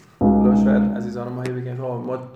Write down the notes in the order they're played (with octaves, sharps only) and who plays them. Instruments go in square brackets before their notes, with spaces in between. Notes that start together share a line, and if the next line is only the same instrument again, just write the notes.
[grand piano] C#2 C#3 G#3 D#4 F#4